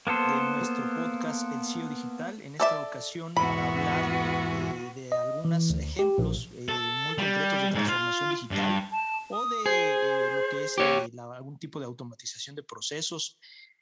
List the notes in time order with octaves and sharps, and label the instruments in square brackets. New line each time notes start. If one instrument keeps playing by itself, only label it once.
[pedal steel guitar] A#3 B3 A4 C5
[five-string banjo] A4 D5 E5
[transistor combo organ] E2 G#2 E3 [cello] B3 F#4 [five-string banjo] B5
[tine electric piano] D#5
E3
D2
G4
A#1
[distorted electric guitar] A4
G3
G#2
F4
G2
[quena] A5
D#6
[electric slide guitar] G#4 [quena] C5
[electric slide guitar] G4 C#5